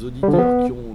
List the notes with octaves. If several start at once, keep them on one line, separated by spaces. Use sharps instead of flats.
G3
D3
F3
B3